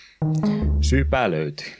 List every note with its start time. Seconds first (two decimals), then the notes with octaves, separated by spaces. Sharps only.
0.22 D#3
0.43 G#3
0.62 D2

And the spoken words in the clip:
Syypää löytyy.